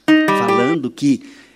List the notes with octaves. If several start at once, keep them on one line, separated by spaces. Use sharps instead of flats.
D#4
G3
G4